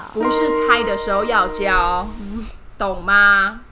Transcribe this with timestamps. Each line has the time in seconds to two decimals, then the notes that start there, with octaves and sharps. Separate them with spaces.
0.20 D#4 A#4 C6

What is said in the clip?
不是拆的时候要胶，懂吗？